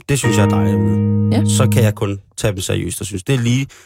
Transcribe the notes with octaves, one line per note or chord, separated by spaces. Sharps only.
G#2 D#4 A#4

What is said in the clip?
Det synes jeg er dejligt at vide. Ja. Så kan jeg kun tage dem seriøst og synes, det er lige,